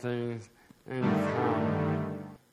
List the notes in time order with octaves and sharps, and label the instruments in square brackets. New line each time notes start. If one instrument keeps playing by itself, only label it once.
[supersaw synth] G2 D3 D#3 G3 A3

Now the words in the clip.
things, and come